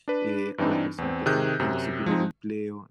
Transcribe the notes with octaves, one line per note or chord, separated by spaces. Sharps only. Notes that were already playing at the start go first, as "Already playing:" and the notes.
D4 B4
G2 E3 C4 D4 D#4
E2 C4
C3 D#3 G#4 F#6 G6
F#2 C3
F3 G#3 C4 D#4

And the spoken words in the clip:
eh, a las personas que están buscando su primer empleo.